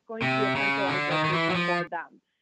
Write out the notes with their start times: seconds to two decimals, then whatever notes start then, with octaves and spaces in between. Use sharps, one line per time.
0.22 C3
0.55 C#3
0.88 D3
1.11 D#3
1.24 D#3
1.33 E3
1.50 F#3
1.55 F3